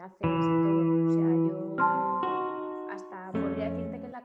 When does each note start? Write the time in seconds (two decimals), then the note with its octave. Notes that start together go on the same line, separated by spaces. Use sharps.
0.24 E3
1.78 C4 A5 C6 F6
2.23 D#4 F#4
3.34 F2 A3 C#4